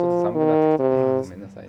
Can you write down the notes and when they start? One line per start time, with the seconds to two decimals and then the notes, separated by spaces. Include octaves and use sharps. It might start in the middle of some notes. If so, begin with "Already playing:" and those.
Already playing: F3
0.35 D#3
0.79 C3